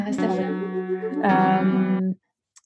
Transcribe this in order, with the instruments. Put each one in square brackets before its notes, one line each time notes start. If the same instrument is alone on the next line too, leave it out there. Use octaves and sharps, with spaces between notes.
[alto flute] C4
[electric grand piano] F#3 [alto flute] D4
[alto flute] B4
A4
G4
F#4
F#4
A4
C4
D4
[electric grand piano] E3 G3 [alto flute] C4
[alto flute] C4
C4
B3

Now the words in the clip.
Wie heißt der Film? Ähm,